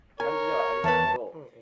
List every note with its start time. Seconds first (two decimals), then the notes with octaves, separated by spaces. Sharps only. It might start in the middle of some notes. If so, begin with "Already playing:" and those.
0.20 A#4 C#5 G#5
0.84 E2 B4 A5